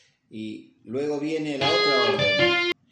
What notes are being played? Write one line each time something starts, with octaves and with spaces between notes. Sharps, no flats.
G#4
D5
F4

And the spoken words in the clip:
Y luego viene la otra orden,